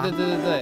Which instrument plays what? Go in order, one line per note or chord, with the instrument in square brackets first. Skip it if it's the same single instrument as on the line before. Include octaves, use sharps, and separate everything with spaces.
[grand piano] E4
G4
D4 F#4
B4